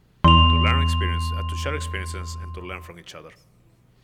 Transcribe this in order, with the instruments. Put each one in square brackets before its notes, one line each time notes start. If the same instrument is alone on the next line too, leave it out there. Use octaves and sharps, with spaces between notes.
[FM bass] E2 [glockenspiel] C6 F7